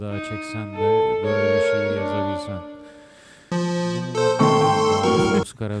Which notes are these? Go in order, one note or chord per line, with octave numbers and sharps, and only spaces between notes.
D#4
A4
A3 A#4 C#5
D4
F3
A4 C5
D#3 A3 A4 C6 C#6
G5
A2 F#3 A#4 C#6